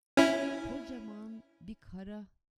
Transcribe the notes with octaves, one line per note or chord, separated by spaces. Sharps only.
C#4 E4